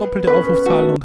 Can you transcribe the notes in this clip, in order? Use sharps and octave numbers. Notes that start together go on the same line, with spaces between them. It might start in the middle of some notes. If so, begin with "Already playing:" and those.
Already playing: B3
B3 B4
C#4
B3
A3 F#4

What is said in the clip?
doppelte Aufrufzahlen und